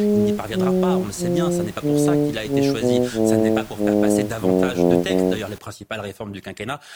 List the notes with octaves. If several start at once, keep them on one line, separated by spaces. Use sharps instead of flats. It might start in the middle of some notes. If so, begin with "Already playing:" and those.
Already playing: G#3
F#3
F3
D3
C#3
B2
A2
G#2
F#2
F2
F#2